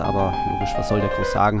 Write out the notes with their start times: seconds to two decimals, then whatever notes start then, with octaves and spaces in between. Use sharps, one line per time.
0.04 D2 C3 G3 G#5
0.19 G5
0.33 G#5
0.47 G5
0.61 F5
0.75 D#5
0.89 D5
1.00 C5
1.11 C5
1.22 B4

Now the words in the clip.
Aber logisch, was soll der groß sagen?